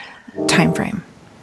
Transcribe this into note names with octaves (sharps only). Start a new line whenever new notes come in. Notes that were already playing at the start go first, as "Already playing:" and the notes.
G2 D#3 A3 D#4 G4